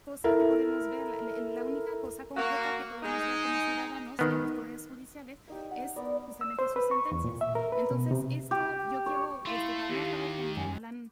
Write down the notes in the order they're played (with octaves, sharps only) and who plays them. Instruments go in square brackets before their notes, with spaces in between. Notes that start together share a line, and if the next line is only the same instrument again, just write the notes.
[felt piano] E4 A4 A#4
[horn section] A#3 F#4
G#3 D#4
[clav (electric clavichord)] D#3 B3
[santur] A#3 D#4 G4
F#5
B3 A#4 D5
[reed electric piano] E6
C5
B4
C#6
E2
A#2
E5
A#4
B4
B2
C3
[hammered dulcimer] G4
C#5
[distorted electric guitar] A3 [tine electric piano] E4 C6 [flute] F5
[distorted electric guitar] D#2 D#3 [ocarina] G4
[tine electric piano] F#2 [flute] G#5